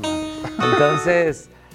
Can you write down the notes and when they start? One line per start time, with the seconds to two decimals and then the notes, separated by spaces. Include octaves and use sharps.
0.04 D#4
0.60 F#4 A4 D#6